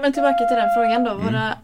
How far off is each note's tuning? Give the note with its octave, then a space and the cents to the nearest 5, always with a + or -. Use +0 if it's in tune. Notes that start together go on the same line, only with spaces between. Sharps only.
F5 -15